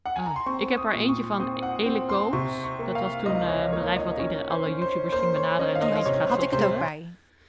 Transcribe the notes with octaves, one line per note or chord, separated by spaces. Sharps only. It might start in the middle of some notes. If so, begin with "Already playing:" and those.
F#5
G#5
A#5
C6
C4 C#6
D#6
A#2
C#6
C4 D#6
F#5
C4
C6
C3 C#6
C#6
A#3
F5
C#2 D#5
C#5
A#3 C#5
D#5
C#4 C#5
C5
C#4
C5
A#3 C5
C#5
C#4 D#5
F5
D#5
C3 C#5
C5
C3 C5